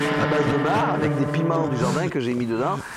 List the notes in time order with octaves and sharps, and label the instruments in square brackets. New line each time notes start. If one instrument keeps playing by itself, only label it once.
[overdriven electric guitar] D3 D#4